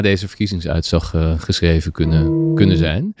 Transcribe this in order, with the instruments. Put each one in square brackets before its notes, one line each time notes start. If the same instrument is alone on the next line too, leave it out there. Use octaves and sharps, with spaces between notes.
[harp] D#3 E3 E4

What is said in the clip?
deze verkiezingsuitslag geschreven kunnen, kunnen zijn.